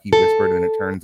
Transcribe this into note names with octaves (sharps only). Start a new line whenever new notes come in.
A4